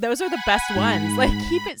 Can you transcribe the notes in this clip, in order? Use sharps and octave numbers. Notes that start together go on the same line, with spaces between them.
F#5 G#5 B5
G#2 B5